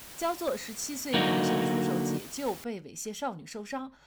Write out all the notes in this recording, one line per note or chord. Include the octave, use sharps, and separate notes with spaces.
D3 F#3 A#3 D#4 F#4